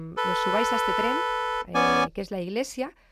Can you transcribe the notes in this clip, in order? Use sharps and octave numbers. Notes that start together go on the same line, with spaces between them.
A4 B4
B3 C#4 D5 G#5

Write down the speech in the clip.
y os subáis a este tren, eh, que es la Iglesia,